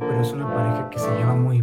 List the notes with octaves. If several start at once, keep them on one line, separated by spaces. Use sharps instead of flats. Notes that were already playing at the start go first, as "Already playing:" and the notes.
Already playing: D3 F3 A#3
G2 F3 A3
G2 E3 A3 D5